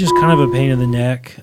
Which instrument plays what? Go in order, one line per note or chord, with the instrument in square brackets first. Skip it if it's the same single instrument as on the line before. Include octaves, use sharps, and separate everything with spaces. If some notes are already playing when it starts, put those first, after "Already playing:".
[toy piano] F4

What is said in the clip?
is kind of a pain in the neck.